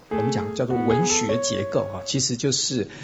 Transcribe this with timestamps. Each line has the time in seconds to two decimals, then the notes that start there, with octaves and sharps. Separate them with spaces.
0.11 A3 G#4
0.70 B3 F#4
0.90 G#4
1.10 A4
1.29 C#5